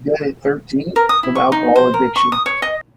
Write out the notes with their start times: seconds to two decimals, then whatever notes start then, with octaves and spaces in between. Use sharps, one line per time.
0.96 A#4
1.09 D#6
1.23 E4
1.35 C#6
1.52 D#4
1.76 C5
1.94 A#4
2.16 C#6
2.32 D#6
2.46 C#5
2.62 D#5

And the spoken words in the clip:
dead at 13 from alcohol addiction